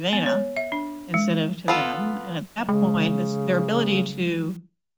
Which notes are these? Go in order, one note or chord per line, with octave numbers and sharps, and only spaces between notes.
B3
C#5
E5
D4
G#3
B3 F4 A4
C#3 G#3